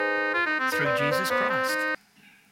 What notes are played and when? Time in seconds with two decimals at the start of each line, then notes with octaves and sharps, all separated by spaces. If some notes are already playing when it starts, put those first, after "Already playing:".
Already playing: D#4 G#4 B4 C5
0.34 F4
0.46 D#4
0.59 C4
0.72 D#4 B4
0.85 C4 D5
0.98 B3
1.11 C4 C5
1.30 B3 C5
1.49 C4
1.69 D#4